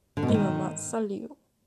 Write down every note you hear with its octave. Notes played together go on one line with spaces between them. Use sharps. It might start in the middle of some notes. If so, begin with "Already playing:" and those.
D3
B2
G#2
D#3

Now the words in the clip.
mi mamá salió.